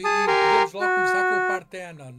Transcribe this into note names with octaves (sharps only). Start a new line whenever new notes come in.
G#4 A5 D#6
G4 A#4 G#5 A#5 C6
F#4